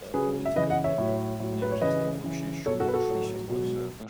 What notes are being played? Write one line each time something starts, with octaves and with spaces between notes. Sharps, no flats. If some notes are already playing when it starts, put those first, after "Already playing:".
C#3 F#3 G#4 B4
E5
C#3 E3 B4 D#5
D#5 F#5
C#5 E5
A2 F#3
A2 F#3
B4
C#5
C#3 E3 B4 D#5
C#3 E3
B2 F#3 A4 C#5
F#4 A4
B4
F#4 A4
A2 F#3
B2 F#3